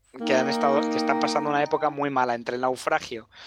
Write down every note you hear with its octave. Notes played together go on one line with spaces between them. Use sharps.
A#3 D#4 G5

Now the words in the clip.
que han estado, que están pasando una época muy mala entre el naufragio